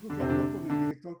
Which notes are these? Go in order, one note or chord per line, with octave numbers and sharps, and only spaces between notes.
D3 D4
C3 C4
D3 D4
D3 D4